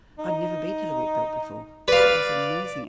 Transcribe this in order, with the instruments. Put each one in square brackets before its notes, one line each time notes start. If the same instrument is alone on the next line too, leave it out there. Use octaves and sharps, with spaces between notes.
[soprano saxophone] D#4
[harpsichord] B4 F5 [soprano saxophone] D5